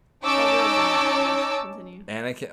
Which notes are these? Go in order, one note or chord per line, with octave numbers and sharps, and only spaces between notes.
C#4 D#4 C#5 A5 D6 E6